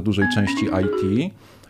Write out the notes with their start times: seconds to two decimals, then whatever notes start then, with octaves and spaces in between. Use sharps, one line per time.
0.22 B3
0.47 C#4
0.57 D#4
0.83 G#4
0.93 F#4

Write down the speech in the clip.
dużej części IT,